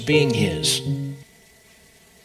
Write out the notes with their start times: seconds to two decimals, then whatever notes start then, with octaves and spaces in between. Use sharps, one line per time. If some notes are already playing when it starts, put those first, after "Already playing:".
0.12 C3 A#4
0.36 D#3
0.61 C3
0.86 C#3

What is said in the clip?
being His.